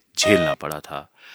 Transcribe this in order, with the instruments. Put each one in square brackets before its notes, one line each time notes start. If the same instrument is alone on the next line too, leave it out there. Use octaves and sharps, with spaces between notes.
[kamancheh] D#5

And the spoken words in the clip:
झेलना पड़ा था।